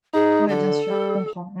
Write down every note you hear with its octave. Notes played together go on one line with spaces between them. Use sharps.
D#4 G#4
D3 A4
G3